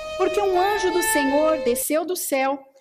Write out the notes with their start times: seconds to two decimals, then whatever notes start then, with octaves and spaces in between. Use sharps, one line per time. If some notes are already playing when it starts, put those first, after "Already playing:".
Already playing: D#5
0.52 A4
0.90 A4
1.28 C5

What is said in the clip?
porque um anjo do Senhor desceu do céu,